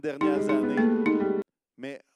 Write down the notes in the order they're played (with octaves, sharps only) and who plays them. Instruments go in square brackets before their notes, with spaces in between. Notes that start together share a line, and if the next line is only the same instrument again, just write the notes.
[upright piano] G3 [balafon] D#4
[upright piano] G#3
[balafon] D#4
[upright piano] B3
[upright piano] A3 [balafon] A#3
[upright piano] G#3 [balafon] D#4
[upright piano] G3